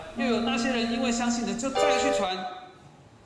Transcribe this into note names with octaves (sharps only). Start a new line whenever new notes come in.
A#3
G#4 B4 D5 G5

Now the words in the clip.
又有那些人因为相信了，就再去传。